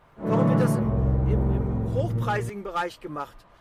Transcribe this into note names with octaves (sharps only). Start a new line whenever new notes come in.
A#2 D3 E3 F#3 G#3 A3
F1 C2 A2
A#2